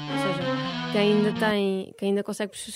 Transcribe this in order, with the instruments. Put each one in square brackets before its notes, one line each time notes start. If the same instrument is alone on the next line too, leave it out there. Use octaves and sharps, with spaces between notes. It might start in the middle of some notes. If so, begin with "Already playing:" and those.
Already playing: [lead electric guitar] D3
[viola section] C#4
[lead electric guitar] C#3 [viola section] C4
[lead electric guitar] D3
F3
[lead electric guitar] E3 [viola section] B3
[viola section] A#3
[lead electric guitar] F3